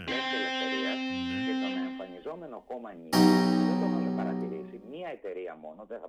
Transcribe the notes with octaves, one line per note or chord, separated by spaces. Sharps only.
C4 G5
B1 F#3 D#4 G4 A#5